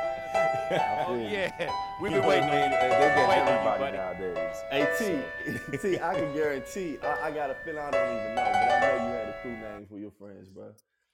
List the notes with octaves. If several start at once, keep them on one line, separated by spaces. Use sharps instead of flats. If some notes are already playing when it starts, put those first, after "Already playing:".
Already playing: E5 G5
E5 G5
F#5 A5
G5 B5
E5
F#5
E5
F#5
E5
F#5
E5
F#5
C#5 E5
D5 F#5
G5 B5
F#5 A5
C#5 E5
C#5 E5
E5
B4 D5
C#5
B4 D5
C#5 E5
F#5
G5
F#5
G5
D5 F#5
C#5 E5